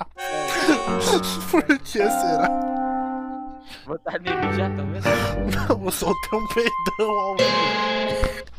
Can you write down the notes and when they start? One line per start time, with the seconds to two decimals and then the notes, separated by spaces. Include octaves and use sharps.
0.18 F#4 C#5 G5
0.87 F#2
2.00 C4 D4 F5
4.27 F#4 G4
4.43 G2 G4 A4
5.05 G1 A#2 D5
5.37 G2
6.07 C6
7.39 A3 G#4 C5